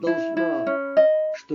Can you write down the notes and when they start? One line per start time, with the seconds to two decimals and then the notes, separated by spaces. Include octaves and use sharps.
0.07 E4
0.37 E4
0.67 C#4
0.97 D#5